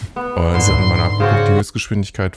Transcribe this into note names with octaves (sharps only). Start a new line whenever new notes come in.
B3
G#2 D3 C6
C#3 F#4 C5 D5